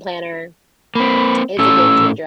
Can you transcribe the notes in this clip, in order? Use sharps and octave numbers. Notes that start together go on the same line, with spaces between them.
A#3 C4 B5
A2 C#4 A4 E6